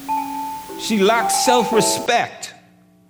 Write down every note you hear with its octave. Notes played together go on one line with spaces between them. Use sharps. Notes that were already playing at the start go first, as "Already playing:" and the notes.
Already playing: C#4
A5
G#5
E4 G4 C5
G5
G#5
A5
G#5
E4 G4 A#4 C#5 E5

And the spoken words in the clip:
she lacks self respect.